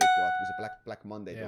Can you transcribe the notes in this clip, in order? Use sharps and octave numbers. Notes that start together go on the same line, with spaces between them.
F#5